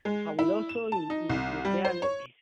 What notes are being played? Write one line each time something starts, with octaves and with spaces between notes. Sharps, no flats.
G#3
E4
E7
A5
D#4
C2
G3
C5
C#5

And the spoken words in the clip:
fabuloso y, sea